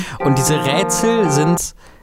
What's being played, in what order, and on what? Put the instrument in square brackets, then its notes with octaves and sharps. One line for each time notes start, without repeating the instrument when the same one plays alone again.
[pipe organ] F3 [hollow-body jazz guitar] G4
[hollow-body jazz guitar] D#3
A#3
A#3
G4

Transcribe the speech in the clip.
und diese Rätsel sind